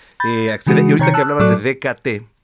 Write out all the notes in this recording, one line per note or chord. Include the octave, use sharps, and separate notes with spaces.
B5 G6 A6
C#3 E3 G#3 F#4
C3 D#3 C#5 A#5 G6 C#7
A5 E6 F#6
A2 F#3 A4 D5 D6 F#6